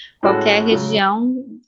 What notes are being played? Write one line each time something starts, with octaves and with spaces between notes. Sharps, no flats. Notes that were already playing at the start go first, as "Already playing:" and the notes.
A2 G#3 C#4 F#4 A4
C#3 F#3